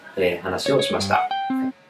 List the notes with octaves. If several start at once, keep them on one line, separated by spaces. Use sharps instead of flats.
C#5
C#5
G2
F#5
G5
C4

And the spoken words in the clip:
えー話をしました。はい、